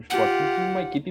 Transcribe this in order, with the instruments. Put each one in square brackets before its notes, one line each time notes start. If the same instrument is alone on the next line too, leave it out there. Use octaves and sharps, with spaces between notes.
[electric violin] F4 G4 [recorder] F#5